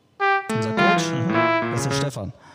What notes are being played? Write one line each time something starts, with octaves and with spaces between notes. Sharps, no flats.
G4
A3
G3 F4
F3
E3
A2
A#2 E4
A#2
C#3
C#3